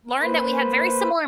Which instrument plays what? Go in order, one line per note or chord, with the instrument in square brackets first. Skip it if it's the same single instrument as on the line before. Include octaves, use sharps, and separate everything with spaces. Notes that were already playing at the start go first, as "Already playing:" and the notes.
[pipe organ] A#3 B4 C5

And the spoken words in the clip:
learned that we had very similar